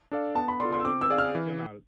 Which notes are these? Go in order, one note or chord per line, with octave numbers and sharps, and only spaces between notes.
D4 A4 D5 F5
B3 A5
B5
F4 A4 D5 C6
C6
E6
C4 D6
E6
G#4 D5 F5
F6
E3